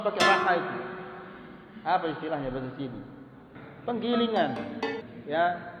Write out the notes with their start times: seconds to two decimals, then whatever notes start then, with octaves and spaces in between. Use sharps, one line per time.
0.20 F4 F#4 E5
4.13 A3
4.36 G5
4.56 D3
4.83 C#4 A4 A#4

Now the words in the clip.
pakai raha itu. Apa istilahnya bahasa sini? Penggilingan. Ya,